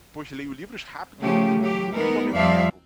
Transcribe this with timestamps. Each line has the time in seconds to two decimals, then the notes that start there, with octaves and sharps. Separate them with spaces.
1.22 C#3 F3 A3 C#4 G4
1.59 F#3 G4
1.93 E3 G#3 B3 D#4 A#4
2.33 F2 F3 G3 D5 E5 F5